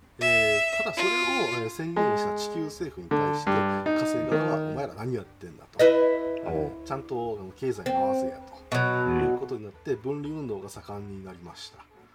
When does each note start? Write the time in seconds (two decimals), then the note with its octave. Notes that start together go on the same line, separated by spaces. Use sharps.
0.21 E5
0.97 F4
1.96 G#3
3.11 D3
3.47 G2
3.86 D#4
4.32 D#3
5.79 E4 B4 D#5
7.86 C4
8.72 B2 F#3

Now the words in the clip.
えーただそれを、えー宣言した地球政府に対して火星側は、お前ら何やってんだと、うちゃんと経済回せやと、う。いうんことになって分離運動が盛んになりました